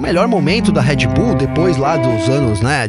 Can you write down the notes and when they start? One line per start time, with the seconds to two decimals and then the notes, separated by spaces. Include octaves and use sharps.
0.11 F#3
0.58 G#3
0.90 C3
1.48 C3
1.87 E4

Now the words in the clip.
melhor momento da Red Bull depois lá dos anos, né,